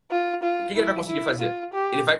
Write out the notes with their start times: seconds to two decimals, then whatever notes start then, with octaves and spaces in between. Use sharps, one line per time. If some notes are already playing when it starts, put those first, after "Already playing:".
0.11 F4
0.43 F4
0.76 E4
1.08 E4
1.41 F4
1.73 G4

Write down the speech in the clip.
O que, que ele vai conseguir fazer? Ele vai